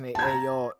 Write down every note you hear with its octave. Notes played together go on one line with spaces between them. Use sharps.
A5 A#5 G#6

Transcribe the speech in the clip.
niin ei ole